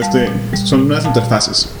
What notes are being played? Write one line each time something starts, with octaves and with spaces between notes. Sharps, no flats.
G3 F5 A5
A#2
G3
A#2
A#2 F5 A5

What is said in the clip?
este... Son nuevas interfaces,